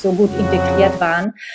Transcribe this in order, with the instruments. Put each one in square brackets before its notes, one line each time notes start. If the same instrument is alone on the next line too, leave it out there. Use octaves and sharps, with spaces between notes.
[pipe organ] F2 C#3 F#3 F#4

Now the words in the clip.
so gut integriert waren,